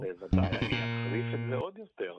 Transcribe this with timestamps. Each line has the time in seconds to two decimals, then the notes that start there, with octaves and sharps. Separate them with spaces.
0.33 F#2
0.43 G2
0.52 G#2
0.61 A2
0.72 A#2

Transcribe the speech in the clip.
בוודאי, אני אחריף את זה עוד יותר.